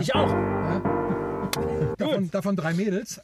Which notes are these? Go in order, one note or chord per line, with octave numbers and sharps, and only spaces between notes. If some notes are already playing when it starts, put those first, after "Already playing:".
G1 G2 D#3 G3 G#4
F4
G4
F4
G1 G2 D#3 G3 F4
F1 D#2 D#3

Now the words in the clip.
Ich auch. Ja. davon, davon, drei Mädels.